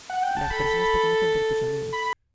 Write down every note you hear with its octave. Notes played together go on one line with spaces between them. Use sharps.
F#5
G5
A5
A4 B5
B5